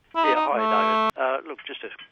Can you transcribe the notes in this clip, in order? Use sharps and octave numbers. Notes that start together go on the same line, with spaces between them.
E4
D#4
D#4
A3